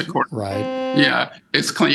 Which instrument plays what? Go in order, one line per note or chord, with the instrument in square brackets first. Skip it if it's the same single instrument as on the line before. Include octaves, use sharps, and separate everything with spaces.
[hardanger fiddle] C4